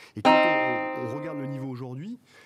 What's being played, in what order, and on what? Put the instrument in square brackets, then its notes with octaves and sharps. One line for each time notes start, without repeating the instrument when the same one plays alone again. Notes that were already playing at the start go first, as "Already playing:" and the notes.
[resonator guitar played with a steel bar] C4 D#4